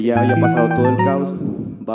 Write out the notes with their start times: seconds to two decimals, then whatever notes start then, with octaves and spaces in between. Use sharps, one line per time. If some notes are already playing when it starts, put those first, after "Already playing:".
0.16 A2 G#5
0.29 G5
0.36 E3
0.44 F#5
0.57 E3 G5
0.71 G5
0.77 A2
0.85 A5
0.98 F#3 A#5